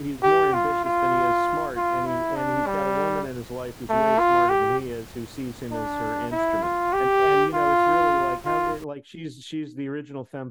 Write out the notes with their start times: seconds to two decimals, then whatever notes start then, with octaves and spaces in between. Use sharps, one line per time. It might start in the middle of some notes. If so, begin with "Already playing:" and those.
0.23 G4
0.53 F4
0.84 F4
1.76 F4
2.06 E4
2.36 D4
2.67 G3
3.89 A3
4.19 F4
4.50 G4
5.71 D4
6.32 E4
6.62 F4
6.93 G4
7.54 F4
8.45 F4